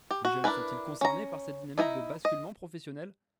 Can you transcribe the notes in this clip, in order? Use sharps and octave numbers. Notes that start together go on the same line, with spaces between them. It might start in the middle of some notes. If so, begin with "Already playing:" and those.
G4
F#4
D4 E4 A#4 B4 G#5
C#4 A#5
D#4 E4 G#5 A#5
D#5